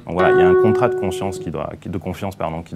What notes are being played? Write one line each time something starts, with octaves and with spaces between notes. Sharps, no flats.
F#4